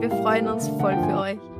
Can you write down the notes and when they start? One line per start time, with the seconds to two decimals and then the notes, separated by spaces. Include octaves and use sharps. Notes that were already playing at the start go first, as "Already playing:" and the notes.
Already playing: A2 A#3
0.11 G3 F5
0.29 A#3
0.45 A3
0.62 D3
0.79 D3 F#5
0.92 G5
0.96 F3
1.03 G#5